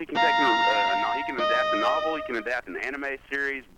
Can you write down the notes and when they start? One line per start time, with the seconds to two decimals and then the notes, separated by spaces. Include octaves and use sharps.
0.16 F5 A#5
1.38 D#5